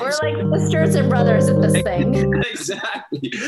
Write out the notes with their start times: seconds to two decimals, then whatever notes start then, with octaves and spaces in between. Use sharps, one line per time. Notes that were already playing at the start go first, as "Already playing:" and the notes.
0.22 G#2 A#4
0.41 D#3 G3
0.61 G#2
0.80 D#3 G3
1.00 G#2 C5
1.19 D#3 G3 C#5
1.29 C5
1.38 G#2
1.57 D#3 G3
1.77 C#2
1.96 C#3 G3
2.14 C#2 G4